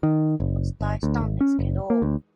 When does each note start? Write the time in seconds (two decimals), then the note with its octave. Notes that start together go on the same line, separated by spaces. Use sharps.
0.03 D#3
0.40 F#1
0.81 G1
1.03 D2
1.21 G#1
1.41 C#4
1.59 F#1
1.90 A#3
2.02 D2